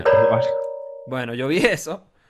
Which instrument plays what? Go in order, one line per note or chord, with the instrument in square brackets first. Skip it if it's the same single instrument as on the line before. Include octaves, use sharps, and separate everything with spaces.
[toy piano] A4 A#4 C#5 D5 A#5 B5